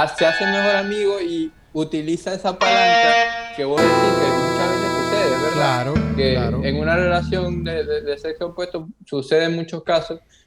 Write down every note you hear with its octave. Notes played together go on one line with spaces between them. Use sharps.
F#5 G#5 A5
A#4 F5
F2 B2 C4 E4
D#2 G3 A3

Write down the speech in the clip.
se hace mejor amigo y utiliza esa palanca que vos decís que muchas veces sucede, ¿verdad? Claro, que claro. en una relación de, de, sexo opuesto sucede en muchos casos,